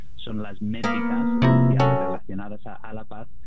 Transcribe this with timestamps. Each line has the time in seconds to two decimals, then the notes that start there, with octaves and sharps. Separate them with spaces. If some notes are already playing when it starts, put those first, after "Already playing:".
0.84 A#3 B3 F5
1.42 F2 C3 E4 A#5
1.80 F#2 C#4 F#4 A4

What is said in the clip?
son las métricas esenciales relacionadas a la paz